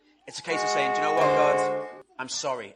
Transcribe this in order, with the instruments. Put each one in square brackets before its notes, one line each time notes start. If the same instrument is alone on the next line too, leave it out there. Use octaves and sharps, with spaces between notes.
[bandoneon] G#3 F#4
[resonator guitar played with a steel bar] D3 C5